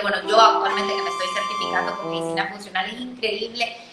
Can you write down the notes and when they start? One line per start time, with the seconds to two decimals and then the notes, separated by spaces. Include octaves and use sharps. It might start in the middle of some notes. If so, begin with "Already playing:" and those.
0.22 E4 G4
0.65 C6 D6
1.61 F2
2.03 E3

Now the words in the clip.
Bueno, yo actualmente que me estoy certificando con medicina funcional, es increíble